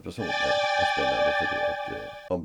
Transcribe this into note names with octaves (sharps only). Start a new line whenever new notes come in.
D5 G5 G#5 A6